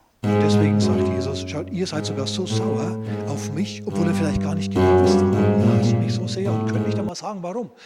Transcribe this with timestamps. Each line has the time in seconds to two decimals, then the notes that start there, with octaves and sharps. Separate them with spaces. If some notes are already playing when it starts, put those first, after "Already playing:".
0.24 G#2
0.52 G#2
0.81 F#2
1.93 G#2
2.50 A2
3.06 G#2
3.91 G2
4.76 F#2
5.04 G2
5.33 G#2
5.61 A#2
6.45 A2
6.74 G#2